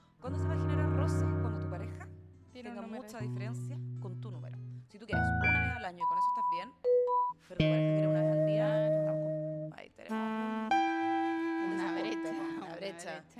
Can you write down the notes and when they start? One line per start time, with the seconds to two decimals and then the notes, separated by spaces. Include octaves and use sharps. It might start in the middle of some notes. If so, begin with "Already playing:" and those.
0.23 F#2 D#3
3.20 B2
5.13 E2 A2 F#5
5.41 F#6 G#6 D7
6.00 B5
6.85 B4
7.07 B5
7.60 D#3 D#5
10.09 A3
10.71 E4 G5